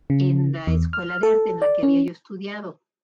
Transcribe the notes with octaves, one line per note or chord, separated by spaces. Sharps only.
C#3
E2
F6
A4
D5
C#4